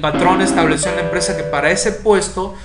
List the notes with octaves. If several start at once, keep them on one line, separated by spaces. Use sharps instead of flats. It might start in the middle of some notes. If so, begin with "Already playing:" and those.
C4 C#4 E4 G4 C#5 F5
B4 D5